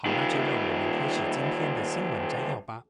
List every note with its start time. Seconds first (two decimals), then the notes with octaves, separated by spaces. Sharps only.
0.06 D#3 G3